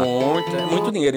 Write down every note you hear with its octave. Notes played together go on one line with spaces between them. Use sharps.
B5
A4
B5
F3
B5
G#3